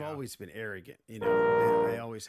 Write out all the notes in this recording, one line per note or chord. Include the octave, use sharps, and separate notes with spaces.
A#1 G2 A#4